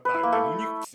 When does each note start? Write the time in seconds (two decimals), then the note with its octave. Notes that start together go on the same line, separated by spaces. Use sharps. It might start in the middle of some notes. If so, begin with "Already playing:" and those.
0.05 B4
0.14 E4
0.23 A#3
0.32 A3